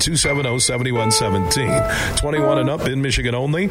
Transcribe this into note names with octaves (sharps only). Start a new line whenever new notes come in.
C7
A4
E5
D#4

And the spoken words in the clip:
270 7117. 21 and up in Michigan only.